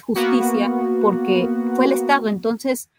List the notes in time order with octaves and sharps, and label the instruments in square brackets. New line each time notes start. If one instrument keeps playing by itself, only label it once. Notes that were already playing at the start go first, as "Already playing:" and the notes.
[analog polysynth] A#3 B3 F#4